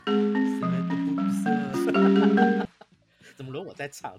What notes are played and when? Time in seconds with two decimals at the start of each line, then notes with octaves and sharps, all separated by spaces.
0.07 G#3 C4 G#4
0.35 C4
0.63 F3
0.90 C#4
1.18 G3
1.46 A#3
1.74 C#4 F4
1.94 G3 G4
2.01 C#4
2.16 G#3 G#4
2.30 G3
2.37 A#3 A#4